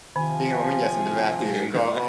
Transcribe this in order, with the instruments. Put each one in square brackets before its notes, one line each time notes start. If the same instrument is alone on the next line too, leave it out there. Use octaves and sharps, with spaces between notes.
[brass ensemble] C3 F3 [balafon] D#3 [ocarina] G#5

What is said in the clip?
Igen, ma mindjárt szerintem rátérünk a,